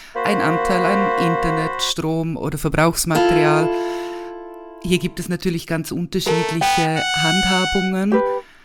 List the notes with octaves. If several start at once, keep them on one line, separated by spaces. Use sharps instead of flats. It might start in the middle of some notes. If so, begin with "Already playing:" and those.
A#3 F#4 C5 B5
E4 F4 A4
A3 A4 A#4
B3 G5
F#5
G4 B4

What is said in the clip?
ein Anteil an Internet, Strom oder Verbrauchsmaterial. Hier gibt es natürlich ganz unterschiedliche Handhabungen.